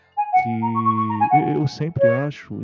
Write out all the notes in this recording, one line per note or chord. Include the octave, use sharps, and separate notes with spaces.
G#5
F#5
A#5
C#6
C#6
C#6
A#5
G#5
F#5
C#5